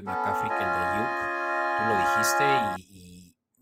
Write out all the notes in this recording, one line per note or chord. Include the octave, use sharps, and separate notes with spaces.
B3 C#4 A4
C#4 F4 D#5 G#5